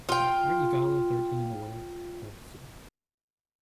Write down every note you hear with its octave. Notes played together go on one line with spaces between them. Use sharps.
F4 G5